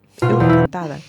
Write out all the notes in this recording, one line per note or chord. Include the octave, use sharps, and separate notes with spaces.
B2 F4
E2
E4